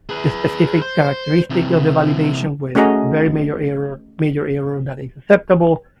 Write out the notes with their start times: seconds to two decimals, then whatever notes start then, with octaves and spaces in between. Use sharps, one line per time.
0.10 G#4 B4
0.81 C5
1.50 C3 E3
2.75 A3 C#4 F#4 G#4 D#5 A#5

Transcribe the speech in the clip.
the specific characteristic of the validation with very major error, major error that is acceptable,